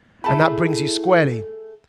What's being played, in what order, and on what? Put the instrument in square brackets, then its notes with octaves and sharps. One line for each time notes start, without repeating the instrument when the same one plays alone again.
[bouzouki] A3 G#4 A4 [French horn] E4 [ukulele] E5 A5 B5